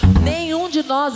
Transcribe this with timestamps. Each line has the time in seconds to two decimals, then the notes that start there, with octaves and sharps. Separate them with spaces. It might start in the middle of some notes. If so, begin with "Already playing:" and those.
0.03 F#2
0.15 E2